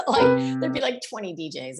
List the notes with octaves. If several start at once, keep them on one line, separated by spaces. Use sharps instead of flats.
A#4
C3 B4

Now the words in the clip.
like there'd be like twenty DJs.